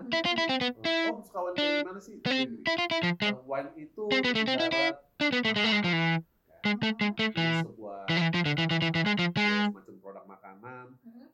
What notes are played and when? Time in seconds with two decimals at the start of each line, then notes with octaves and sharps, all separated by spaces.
0.13 E4
0.25 F4
0.38 E4
0.49 C4
0.61 B3
0.85 E4
1.58 D4
2.26 B3
2.31 C4
2.67 E4
2.78 F4
2.91 E4
3.03 F3
3.22 G#3
4.12 C4
4.24 B3
4.35 A3
4.48 C4
4.60 E4
4.72 E4
5.21 D4
5.32 B3
5.45 A3
5.56 G#3
5.64 A3
5.72 G#3
5.84 F3
5.93 E3
6.65 G#3
6.83 A3
7.01 G#3
7.19 A3
7.37 E3
8.09 E3
8.17 F3
8.21 E3
8.34 F3
8.46 D3
8.58 E3
8.71 E3
8.82 E3
8.95 E3
9.06 G#3
9.19 F3
9.37 G#3